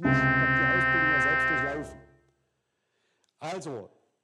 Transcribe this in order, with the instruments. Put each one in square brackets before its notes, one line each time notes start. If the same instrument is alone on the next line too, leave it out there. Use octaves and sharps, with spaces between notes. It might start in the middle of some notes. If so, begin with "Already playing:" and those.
[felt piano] C#2 C3 [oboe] C4